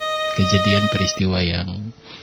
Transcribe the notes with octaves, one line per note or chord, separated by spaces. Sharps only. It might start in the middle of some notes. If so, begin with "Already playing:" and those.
Already playing: D#5
D#5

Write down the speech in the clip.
kejadian peristiwa yang